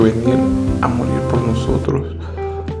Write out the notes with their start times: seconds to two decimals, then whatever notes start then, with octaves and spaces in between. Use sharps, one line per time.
0.24 G2 C4
0.99 F2 C3 C4